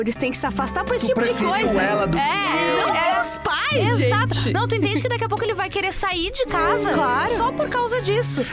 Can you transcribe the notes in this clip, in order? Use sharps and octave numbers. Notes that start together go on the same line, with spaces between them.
C3
C#2 G3
A3 C5
G#3 A#3 C4
E3 G3 G#3 C4 C#4 G4
D#3 D5
D#4 E5
A2 C#4
D3 D4 G#4
F#2 F3 E4 D5 E5
D3 F#3 A#3 C4 C#4
C#3